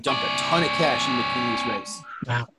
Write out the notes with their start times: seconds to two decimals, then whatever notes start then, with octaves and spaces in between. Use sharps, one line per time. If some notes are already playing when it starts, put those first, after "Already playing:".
0.07 C#4 D5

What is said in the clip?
dumped a ton of cash in McKinley's race. Wow.